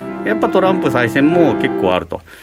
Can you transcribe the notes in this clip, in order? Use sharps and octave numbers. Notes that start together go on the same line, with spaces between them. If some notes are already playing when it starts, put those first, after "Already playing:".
Already playing: C3 E3 G3 E4
F4
E4
F4
C3 E3 G3
F4
C3 E3 G3 G4
F4
G4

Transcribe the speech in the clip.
やっぱトランプ再選も結構あると。